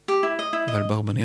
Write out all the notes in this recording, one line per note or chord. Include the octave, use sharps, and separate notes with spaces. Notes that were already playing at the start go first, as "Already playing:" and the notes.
G4
E4
D#5
E4
D#5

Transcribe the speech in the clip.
אבל ברבנאל